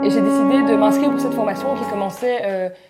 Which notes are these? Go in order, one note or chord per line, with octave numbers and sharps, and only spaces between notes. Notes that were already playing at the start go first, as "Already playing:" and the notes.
Already playing: D2 C#3 G3 C#4
F#2 D3 A3
E2 B2 F#3
G2 E3 A3 C#4